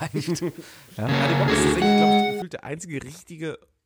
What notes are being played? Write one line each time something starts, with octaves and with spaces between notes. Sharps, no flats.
C#3 A#3 C#4
D2 E4 F#4 G#4
G#3 F#5